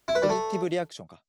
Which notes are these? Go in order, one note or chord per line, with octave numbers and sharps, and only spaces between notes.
E4
B4
G3
A3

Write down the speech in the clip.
ポジティブリアクションか。